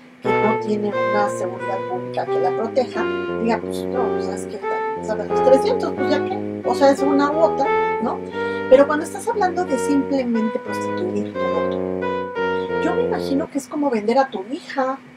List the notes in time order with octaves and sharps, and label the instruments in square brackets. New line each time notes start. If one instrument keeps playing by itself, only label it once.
[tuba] B2 [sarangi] A4
[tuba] A#2
[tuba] A#2 [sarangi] C5
[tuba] A#2
[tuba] A#2 [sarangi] B4
[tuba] B2
[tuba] C3 [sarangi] G4
[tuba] G#2
[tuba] F#2 [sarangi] F4
[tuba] F2
F#2
[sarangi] G4
A4
[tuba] F2
[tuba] F2 [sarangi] G#4
[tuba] F#2
[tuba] G#2 [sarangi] F#4
[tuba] G#2
[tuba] G2 [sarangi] F#4
[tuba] F#2 [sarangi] G4
[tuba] E2 [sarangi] G#4
[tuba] F2 [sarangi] A4
[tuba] F#2
[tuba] G2 [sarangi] A#4
[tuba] F#2
[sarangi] A#4
B4
[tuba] G#2 [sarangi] B4
[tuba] F#2 [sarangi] C5
[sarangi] B4
[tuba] F#2 [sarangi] A#4
[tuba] F2 [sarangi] A#4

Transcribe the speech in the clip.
que no tiene una seguridad pública que la proteja, diga, pues no, pues sabes que los 300, pues ya qué, o sea, es una u otra, ¿no? Pero cuando estás hablando de simplemente prostituir tu voto, yo me imagino que es como vender a tu hija,